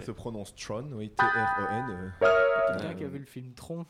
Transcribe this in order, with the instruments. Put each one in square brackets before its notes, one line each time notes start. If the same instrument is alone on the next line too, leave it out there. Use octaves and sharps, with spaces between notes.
[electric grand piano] G5 B5 D#6 F#6 G6 A6
A#4 C#5 E5 D#6 F6